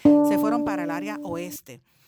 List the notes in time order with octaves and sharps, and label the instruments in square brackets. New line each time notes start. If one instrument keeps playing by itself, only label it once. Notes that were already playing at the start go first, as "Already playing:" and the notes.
[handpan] D4